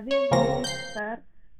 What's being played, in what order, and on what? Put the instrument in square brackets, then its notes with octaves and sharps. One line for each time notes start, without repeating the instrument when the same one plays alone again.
[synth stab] C#5
C#2 C#3 F3 A#3 C4 A#6
G6 C7